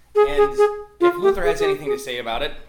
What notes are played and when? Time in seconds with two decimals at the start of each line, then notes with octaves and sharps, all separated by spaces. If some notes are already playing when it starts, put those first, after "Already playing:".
0.16 G#4
0.37 G#4
0.58 G#4
1.01 F4
1.22 G4
1.44 G#4
1.59 G#4
1.65 G4
1.86 G#4